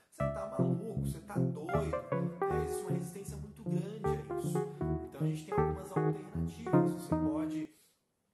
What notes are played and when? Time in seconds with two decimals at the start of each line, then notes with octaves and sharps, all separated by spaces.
0.20 C#2 D5 E5
0.59 C3 F3
0.97 C#2
1.35 C3 F3
1.69 F5
1.74 D#2 D5 E5
1.93 C5 D5
2.12 C#3 F3 B4 C#5
2.42 G4
2.50 D#2 F#4 G#4
2.90 C#3 F3
3.28 D2
3.66 D3 F3
4.04 D2 G4 A4
4.30 F4 G4
4.43 D3 F3
4.55 F#4 G#4
4.81 D#2 E4 F#4
5.20 D#3
5.52 G#4
5.58 D#2 G4 A4
5.96 D#3 F#4 G#4
6.35 E2
6.67 F#4
6.73 C#3 F3 D#4 F4
7.12 E2 D#4